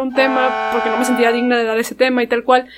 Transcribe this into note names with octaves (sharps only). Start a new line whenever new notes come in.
A3 F#5 G5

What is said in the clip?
un tema, porque no me sentía digna de dar ese tema y tal cual.